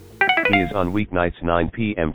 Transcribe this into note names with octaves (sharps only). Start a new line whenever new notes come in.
G4
F#5
E4
B4
F5